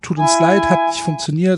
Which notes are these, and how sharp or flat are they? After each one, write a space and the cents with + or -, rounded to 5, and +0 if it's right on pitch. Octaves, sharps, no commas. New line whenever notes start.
E4 +20 G#5 +0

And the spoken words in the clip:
Tut uns leid, hat nicht funktioniert.